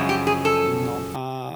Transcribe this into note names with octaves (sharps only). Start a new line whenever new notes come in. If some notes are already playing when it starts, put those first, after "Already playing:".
Already playing: F#2 C#3 F3 G#3
G4
G#4
A4